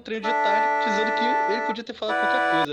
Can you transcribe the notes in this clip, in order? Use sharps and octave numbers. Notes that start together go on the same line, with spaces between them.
D4 A4 E5
E4 B4 D5 F#5